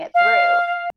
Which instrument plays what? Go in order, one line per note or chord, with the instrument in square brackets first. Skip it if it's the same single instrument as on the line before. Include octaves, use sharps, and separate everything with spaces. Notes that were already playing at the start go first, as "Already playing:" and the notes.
[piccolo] F5